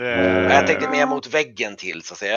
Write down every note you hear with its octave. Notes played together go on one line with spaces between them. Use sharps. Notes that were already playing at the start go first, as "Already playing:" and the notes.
F#2
C4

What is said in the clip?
Ja, Jag tänkte mer mot väggen till så att säga.